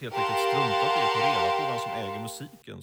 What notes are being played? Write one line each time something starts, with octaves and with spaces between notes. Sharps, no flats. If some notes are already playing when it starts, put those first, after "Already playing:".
G4 A#4 F5 F#5 A5 C6